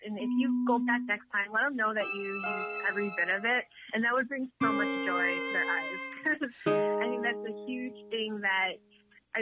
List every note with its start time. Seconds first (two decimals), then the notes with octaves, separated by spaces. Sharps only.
0.19 B3
2.01 G4 E6
2.43 G#3 F5
4.61 C#4 A#4 C5 D6
6.66 G#3 D#4